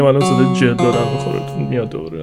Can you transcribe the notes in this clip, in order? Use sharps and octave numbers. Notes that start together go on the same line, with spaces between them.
F#3
F3
C#3